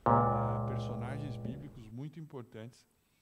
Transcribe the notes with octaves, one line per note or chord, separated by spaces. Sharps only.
C#2 A#2